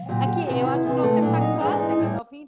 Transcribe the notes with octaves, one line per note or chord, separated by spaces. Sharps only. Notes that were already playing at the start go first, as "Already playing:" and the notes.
A#2 F#3 G4
G4
E2 C3 D#3 F#4
E4
E2 C3 E3 B3
A3
A#2 F#3 D4
D#4
D#4
G#2 E3 G#3 D4
D#4
D#4
A2 E3 G3 E4